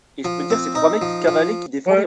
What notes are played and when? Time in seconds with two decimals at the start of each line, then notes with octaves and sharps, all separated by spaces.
0.25 F3
0.50 C4
0.75 D#4
1.02 F3
1.28 F3